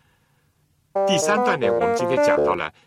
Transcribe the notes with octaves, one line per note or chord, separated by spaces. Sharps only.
G3
D#3
B3
A#2
A#3
F3
D4
D2